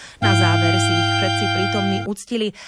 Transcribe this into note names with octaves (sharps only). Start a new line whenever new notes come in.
G#2 E4 F5 G5